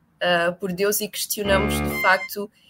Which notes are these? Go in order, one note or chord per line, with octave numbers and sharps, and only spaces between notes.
D2
C6